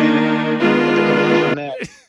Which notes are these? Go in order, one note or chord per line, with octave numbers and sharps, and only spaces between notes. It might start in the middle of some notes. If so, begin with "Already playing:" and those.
Already playing: D#3 A#3 D4 D#4
D#3 G#3 B3 D4 F4